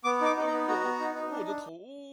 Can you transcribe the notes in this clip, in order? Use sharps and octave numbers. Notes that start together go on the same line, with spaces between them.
B3 D6
D#4 D6
D#4
A#5
B3
F#4 A#5
B3
D#4
D#4
D4
D4